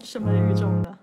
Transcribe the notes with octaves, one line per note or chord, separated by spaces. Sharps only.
G#2 F3